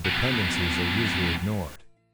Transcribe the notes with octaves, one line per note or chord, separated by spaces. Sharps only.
F2 B2